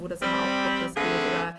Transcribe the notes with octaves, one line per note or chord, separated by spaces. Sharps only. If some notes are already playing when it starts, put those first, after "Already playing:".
G3 C4 B5
D3 A3 C4 G#4 A4 B4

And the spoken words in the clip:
wo das immer aufpoppt, das Bild oder